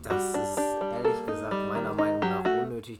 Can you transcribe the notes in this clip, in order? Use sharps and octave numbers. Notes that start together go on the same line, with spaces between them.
G3 F#4
D4
D4 G4
G3
A#3 A4
D#4
G3
D#3
D#4
F#3 G4
A3 F#4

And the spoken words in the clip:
Das ist ehrlich gesagt meiner Meinung nach unnötig.